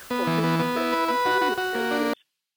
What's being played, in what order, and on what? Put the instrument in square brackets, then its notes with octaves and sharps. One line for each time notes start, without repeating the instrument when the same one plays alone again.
[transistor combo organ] B3
E3
B3
B3
E4
B4
B4
F#4
F#4
F#4
A#3
D4